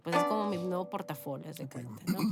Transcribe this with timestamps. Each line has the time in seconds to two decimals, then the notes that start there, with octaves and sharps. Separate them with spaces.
0.12 B3 C#4 D4 D5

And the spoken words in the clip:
Pues es como mi nuevo portafolio, se Ok. cuenta, ¿no?